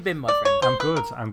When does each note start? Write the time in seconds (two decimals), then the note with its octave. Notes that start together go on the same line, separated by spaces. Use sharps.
0.28 D5
0.45 C#5
0.62 C5
0.80 B4
0.96 A#4